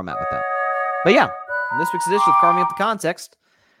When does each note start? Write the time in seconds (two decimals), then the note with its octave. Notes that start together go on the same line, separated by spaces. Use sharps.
0.10 C#5 D#5 F#5 D#6
1.48 D5 B5 F#6
1.70 A#5
2.14 G5 C6 D6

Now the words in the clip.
I'm at with that. But yeah, on this week's edition of Carving Up the Context,